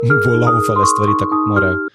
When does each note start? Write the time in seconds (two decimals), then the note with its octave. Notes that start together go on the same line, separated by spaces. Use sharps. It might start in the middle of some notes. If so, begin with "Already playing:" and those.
Already playing: A#4
0.10 G#4 F6
0.34 D#4
0.47 D#6
0.59 G#4
0.76 C6
0.83 D#4 C#6
1.08 D#4 C#6
1.32 D#4 D#6
1.56 G4 F6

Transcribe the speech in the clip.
bo laufale stvari tako, kot morajo.